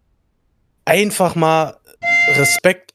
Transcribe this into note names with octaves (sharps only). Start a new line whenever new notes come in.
F5